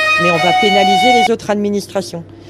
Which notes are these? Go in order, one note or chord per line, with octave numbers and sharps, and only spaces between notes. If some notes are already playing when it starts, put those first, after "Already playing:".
Already playing: D#5
F#5